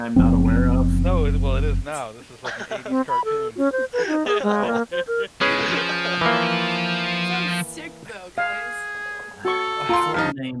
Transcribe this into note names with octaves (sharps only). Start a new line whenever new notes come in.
F#1 F3 B3 C4
C4
B5
A4
C#4
C5
B4
D#4
G#4
G#3
A#3
C5
A#4
B2 G#3 C#4 G#4 B4
F3
E3 A#3
G#4 F5
F#4 A4 C#6
F4 A#5 C6
D#1 F3 D#4 F5